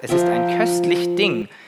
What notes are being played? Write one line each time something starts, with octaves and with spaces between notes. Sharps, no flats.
F3 A#4 E5 G5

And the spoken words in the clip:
Es ist ein köstlich Ding,